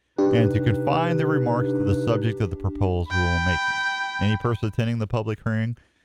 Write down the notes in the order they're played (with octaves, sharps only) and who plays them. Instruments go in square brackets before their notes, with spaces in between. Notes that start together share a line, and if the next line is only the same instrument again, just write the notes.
[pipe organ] C3 D#4 B4 [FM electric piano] D4 G4
[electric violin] G5 B5